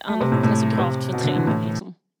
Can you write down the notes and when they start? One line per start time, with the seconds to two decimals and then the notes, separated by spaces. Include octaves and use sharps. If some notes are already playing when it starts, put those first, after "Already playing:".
0.09 A3
0.21 C3
0.32 A2
0.43 A2
0.78 C3
1.13 B2
1.24 D3
1.36 E3
1.47 A2